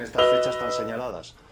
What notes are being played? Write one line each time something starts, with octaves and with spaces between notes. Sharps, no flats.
F#4 B4 D#5 E6 F7 G7